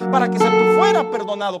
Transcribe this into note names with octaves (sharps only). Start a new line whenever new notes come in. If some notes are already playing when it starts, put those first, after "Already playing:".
Already playing: F#3 A#3 D4
A4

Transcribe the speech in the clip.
Para que se fuera perdonado.